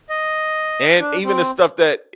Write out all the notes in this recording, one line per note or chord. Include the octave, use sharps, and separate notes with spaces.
D#5
D4
C4